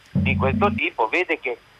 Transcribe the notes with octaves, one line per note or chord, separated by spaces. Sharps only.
F#2 D3 F#3 G#3
G#3 A#3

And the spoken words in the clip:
di questo tipo, vede che